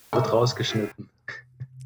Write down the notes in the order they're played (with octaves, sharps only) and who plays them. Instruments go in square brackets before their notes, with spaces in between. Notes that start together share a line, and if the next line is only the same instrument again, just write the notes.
[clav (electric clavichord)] G#2 [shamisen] A4 A#4 E5
[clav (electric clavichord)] E4 F4 G4